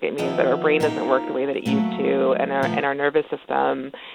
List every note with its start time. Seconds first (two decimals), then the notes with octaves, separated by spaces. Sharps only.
0.18 D#3 F3 B3 D#5 E5
0.80 A#3 D#4 F4 G4 A#4
1.66 F#3 A3 A#3
2.62 D#3 F3 A3 B3